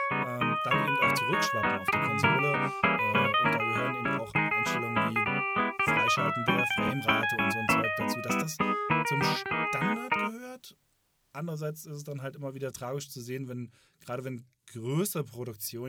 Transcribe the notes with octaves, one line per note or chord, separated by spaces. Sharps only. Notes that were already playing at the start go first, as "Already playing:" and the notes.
Already playing: C#5
C#3 G3 B3 D#4
D#3 G#3 D#4 D#5
C#3 E3 G#3 D#4 C#5
B4
C#3 G3 A#3 C#4 E4 C#5
B4
E3 G#3 D#4 C#5
G3 B3 D#4
G4
C#3 E3 G#3 D#4 G#4
C#3 G3 A#3 E4 A#4
G4
C#3 G3 B3 D#4
E3 G3 A#3 C#4 E4 G#4
B4
C#3 G3 A#3 C#4 B4
C#5
D#5
D#3 A#3 C#4 E4 A#4
G#4
G#3 C#4 E4
C#3 G3 C#4 E4
D#3 G#3 D#4 G#4
G#4
E3 G3 B3 E4
E3 G#3 C#4 E4
G#4
C#3 G3 B3 G4
G#3 B3 E4
G4
D#3 A#3 C#4 E4 G#4
B4
D#5
D#3 G3 C#4 E5
E3 G3 C#4 G5
G#5
G5
E3 G#3 B3 D#4
G#3 C#4 E4 G5
G#5
G3 C#4 E4 G#5
E3 A#3 C#4 E4 E5
D#5
G#3 B3 D#4
G3 B3 E4
G3 B3 D#4 G#4
D#3 A#3 E4 B4
A#4
D#3 G3 B3 D#4 G4
G4
G4
E3 A#3 D#4 G#4
G#3 B3 D#4
G#3 D#4 A#4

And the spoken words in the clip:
ähm, dann eben auch zurückschwappen auf die Konsole. Äh, und da gehören eben auch Einstellungen wie Freischalten der Framerate und so ein Zeug dazu, dass das zum Standard gehört Andererseits ist es dann halt immer wieder tragisch zu sehen, wenn, gerade wenn größere Produktionen,